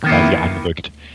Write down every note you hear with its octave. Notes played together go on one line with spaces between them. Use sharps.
D#3 A#3 B3 E4